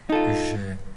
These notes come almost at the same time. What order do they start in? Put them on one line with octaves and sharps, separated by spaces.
D#4 A4 F4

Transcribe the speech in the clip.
že